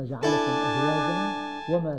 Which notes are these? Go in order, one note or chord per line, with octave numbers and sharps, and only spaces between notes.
D4 E4 A4 G#5 A5